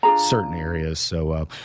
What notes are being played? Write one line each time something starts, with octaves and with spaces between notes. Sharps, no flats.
D4 F4 G#4 A#5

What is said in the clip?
certain areas. So, uh,